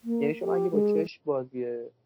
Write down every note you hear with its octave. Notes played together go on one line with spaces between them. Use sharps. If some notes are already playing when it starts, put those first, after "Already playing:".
A#3
G4
G#3